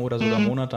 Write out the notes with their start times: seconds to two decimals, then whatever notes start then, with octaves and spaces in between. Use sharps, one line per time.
0.21 A3
0.38 G#3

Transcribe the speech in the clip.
oder sogar Monate